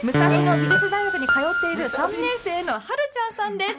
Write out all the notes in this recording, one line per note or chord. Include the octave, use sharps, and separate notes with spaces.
D3
F#6
F6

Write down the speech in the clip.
武蔵野美術大学に通っている3年生のはるちゃんさんです。